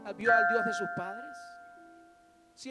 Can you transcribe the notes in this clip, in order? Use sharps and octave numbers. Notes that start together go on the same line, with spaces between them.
F5 F6 G6 A6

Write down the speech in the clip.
vio al Dios de sus padres, si